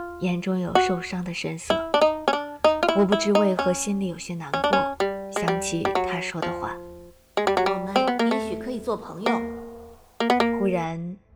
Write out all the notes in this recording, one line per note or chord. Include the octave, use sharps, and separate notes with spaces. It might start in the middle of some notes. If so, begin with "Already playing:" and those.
Already playing: F4
F#4
E4
D4
D#4
C#4
D4
D#4
F4
E4
E4
D#4
C#4
C#4
D4
C#4
G3
G#3
G3
G3
F#3
F3
G#3
G3
F#3
G3
C4
B3
A#3
A3
A#3
A#3
B3
A#3